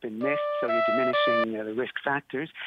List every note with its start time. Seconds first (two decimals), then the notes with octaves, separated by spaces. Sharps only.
0.22 D5
0.68 E5
1.13 D5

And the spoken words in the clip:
been missed, so you're diminishing uh, the risk factors.